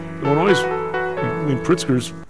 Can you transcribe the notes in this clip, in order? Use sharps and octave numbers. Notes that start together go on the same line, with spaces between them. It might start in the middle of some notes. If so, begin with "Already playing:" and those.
Already playing: F#2 E3
A4
F#4 B4
F#4
A4
F#4 B4
F#2 E3 A4 C#5